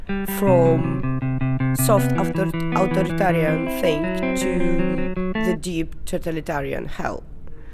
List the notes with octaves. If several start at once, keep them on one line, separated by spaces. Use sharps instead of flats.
G3
G3
C3
F#3
C3
C3
C3
C3
C3
C3
B3
E3
E3
E3
B3
E3
E3
E3
C4
E4
E4
F#3
C4
F#3
C4
F#3
F#3
F#3
A3